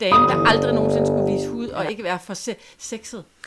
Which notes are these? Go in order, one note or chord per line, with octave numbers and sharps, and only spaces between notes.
G1 D#6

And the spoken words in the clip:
dame, der mm. aldrig nogensinde skulle vise hud, og Ja. ikke være for se- sexet.